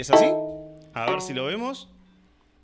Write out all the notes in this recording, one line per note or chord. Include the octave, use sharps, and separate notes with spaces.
D#3 E4 A4
F#3